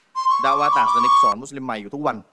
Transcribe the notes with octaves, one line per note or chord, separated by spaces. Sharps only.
C6
C#6
D6
C#6
B5
D6
C#6